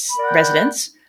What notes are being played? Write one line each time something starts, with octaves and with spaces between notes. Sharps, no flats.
A#4 D5 F#5 G5 B5